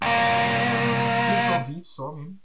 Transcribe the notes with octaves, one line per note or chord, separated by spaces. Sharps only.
C2 A#3